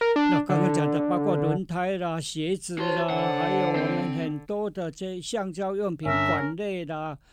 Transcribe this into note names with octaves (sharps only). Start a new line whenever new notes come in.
A#4
D4
D3
F#4 C5 C#5 A5 C6
D3 F#5
C4
G1 C#4 D4 A#4 E5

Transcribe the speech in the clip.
那刚刚讲的，包括轮胎啦、鞋子啦，还有我们很多的这橡胶用品、管类啦，